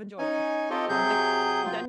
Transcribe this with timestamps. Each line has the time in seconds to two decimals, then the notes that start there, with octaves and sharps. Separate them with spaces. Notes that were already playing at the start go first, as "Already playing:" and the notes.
0.19 C#4 D#4 G#5
0.70 C4 F4 G4 A4 D#5
0.89 C3 F#3 G#4 G6
1.66 F4